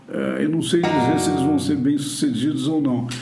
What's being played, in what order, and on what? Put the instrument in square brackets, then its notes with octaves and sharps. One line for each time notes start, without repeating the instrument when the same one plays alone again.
[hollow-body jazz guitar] F#2 F#5 [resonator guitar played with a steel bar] A#3 D4 D#4 [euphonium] F#4